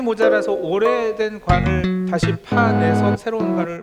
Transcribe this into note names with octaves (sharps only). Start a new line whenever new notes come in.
C#4 E4 G#4 A#4 C5 D5
A4 D#5 C#6
F#1 A#2
D#2
F#3
A2 E3
G#2 G#3 B3 F#5
F#3 E4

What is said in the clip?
모자라서 오래된 관을 다시 파내서 새로운 관을